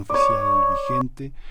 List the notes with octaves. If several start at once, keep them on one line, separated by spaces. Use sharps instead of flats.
C#5 D5